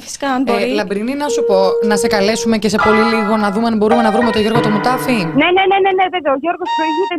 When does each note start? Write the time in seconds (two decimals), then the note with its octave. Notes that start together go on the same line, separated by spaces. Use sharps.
1.27 A#4
2.79 E5 G#5 B5 D6 D#6 F6
3.91 D#5 G5
4.21 A#4 B4 A#6
4.36 F7
4.55 D3 D#3 A#4 B4
6.66 A#5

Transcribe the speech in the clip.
φυσικά. Αν μπορεί. Ε, Λαμπρινή, να σου πω, να σε καλέσουμε και σε πολύ λίγο να δούμε αν μπορούμε να βρούμε το Γιώργο το μουτάφι. Ναι, ναι, ναι, ναι, ναι βέβαια. Ο Γιώργος προηγείται